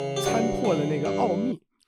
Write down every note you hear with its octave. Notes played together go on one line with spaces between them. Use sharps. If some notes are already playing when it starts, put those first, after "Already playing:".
Already playing: C#3 E3
G4
G2 F#4
E3
G2